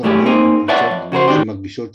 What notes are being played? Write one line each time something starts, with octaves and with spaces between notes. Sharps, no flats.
B1 A2 G3 A3 G4 G#4
A#3 C4 D#4 G#4
B4 C#5 D5 E5 F#5 A5
F2
C#3 F#4 A#4 C5
D#3 D4 D#4 G4